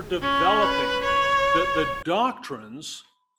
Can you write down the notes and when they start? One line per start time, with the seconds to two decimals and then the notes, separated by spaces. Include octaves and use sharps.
0.22 C#4
0.62 B4
1.04 C#5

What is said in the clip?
developing. The, the doctrines